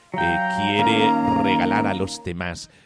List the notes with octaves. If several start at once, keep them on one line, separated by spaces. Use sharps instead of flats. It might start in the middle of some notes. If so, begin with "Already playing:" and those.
F#3 F5 G5 A#5
D#3 A#3 C#4